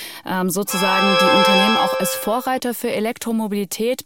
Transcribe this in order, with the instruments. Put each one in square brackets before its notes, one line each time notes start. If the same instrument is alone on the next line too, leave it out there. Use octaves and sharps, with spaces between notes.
[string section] A4 C5 G5 D6 E6 G#6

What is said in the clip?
ähm, sozusagen die Unternehmen auch als Vorreiter für Elektromobilität.